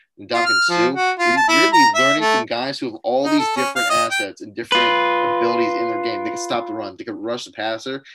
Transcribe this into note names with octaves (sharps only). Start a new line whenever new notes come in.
F4
F6
F3
F#4
F4
A5
E4
A#5
E5
A3
D#4
A4
C#4
F5
D#5
G5
F4 B4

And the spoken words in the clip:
Ndamukong Suh, you're, you're going to be learning from guys who have all these different assets and different abilities in their game. They can stop the run, they can rush the passer.